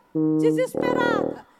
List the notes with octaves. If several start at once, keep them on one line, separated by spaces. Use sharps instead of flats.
D#3
D#1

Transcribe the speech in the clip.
desesperada,